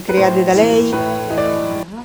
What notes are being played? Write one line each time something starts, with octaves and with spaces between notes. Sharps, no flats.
B4
A2 C5
E3
A2 B4
E3 D#5
D5
D#5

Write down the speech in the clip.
create da lei. Ah,